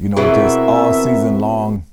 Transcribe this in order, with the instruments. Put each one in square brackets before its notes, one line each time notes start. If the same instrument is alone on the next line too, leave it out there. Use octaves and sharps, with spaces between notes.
[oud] B2 F#3 E4 [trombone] C4 [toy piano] G#4 [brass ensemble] A#4 E5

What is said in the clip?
You know, just all season long,